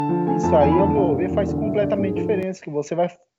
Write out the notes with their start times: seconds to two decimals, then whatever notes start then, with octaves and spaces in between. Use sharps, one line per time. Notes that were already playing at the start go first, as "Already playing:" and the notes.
Already playing: D3 A5
0.09 F3
0.27 A3 G#5
0.43 F2 A5
0.61 E2 G#5
0.72 B5
0.78 D3 A5
0.96 E1 F5
1.13 E1
1.30 E2
1.47 D3
1.65 E1 E5
1.82 E1 D5
1.98 G#2 G#4
2.15 F3 A4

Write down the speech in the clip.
isso aí, ao meu ver, faz completamente diferença, que você vai